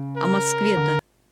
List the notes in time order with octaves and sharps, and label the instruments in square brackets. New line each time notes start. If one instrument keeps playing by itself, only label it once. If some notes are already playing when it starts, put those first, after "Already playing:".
Already playing: [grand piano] C#3
[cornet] A#4
[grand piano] D3